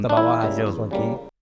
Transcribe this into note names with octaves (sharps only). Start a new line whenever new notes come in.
D4
E2 E4
C#3 G3 A#3
E2
C#3 G3 A#3